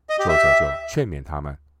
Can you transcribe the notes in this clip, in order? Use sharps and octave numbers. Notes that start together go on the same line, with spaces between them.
D#5
G4
E5